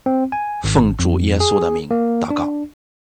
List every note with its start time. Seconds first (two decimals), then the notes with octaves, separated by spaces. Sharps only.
0.06 C4
0.32 G#5
0.64 G#1
0.99 F2
1.40 G#4
1.91 A#3
2.31 D4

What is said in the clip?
奉主耶稣的名祷告，